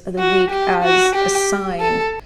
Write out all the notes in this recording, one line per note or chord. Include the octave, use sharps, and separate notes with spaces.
F#4
G4
F#4
G4
A4